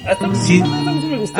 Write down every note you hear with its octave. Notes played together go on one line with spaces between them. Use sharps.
G3
A#2
D#3
A#2
D3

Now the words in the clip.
Hasta Sí. a mí sí me gustó.